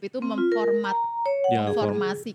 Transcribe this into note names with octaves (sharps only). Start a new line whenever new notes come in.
C4
F4
A#4
A#5
C#5
F#5
G#4